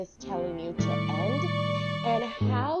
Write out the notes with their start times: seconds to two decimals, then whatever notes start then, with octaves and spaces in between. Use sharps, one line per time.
0.20 D#2 C3
0.78 A2 D#3 G3 D5 C#6
2.41 C2 G#2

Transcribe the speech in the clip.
is telling you to end and how